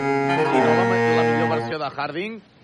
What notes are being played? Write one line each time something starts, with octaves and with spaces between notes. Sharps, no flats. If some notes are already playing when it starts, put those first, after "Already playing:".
Already playing: C#3
F3
D#3
C#3
C3
A#2
A#2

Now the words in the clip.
si no la, la millor versió de Harding,